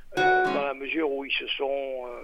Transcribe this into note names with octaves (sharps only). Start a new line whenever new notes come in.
C#3 F#4
E3 G#3 C#4